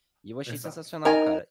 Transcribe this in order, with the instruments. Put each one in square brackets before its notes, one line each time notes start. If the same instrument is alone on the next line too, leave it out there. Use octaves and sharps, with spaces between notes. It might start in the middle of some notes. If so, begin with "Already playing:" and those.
[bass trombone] D#4 [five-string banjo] A#4 G#5 A#5